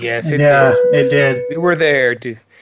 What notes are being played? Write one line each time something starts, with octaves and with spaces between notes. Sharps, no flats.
B4
C#7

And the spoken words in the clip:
Yes, it yeah, it did. did. We were there, dude.